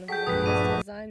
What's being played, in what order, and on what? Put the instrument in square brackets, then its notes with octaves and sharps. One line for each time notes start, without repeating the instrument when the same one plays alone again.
[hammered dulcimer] F#4 G#4 A4 [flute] G5 [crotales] G6 B6
[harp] A#1 G2 [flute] B4 [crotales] D#6 B6
[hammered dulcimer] A3 D4 F#4 [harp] G#5 A#6 [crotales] D#7